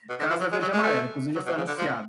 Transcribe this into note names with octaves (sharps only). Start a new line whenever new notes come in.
B2
D3
F3
F#3
G#3
F#3
G#3
A3
F#3
B2
C#3
D3
F3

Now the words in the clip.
Casa Verde Amarela, inclusive já foi anunciado,